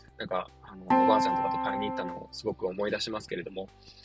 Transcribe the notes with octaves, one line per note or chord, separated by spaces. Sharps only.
C4 A5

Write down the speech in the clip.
なんか、あの、おばあちゃんとかと買いに行ったのをすごく思い出しますけれども、